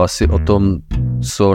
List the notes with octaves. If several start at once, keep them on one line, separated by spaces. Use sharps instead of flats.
D#2
B1 A#3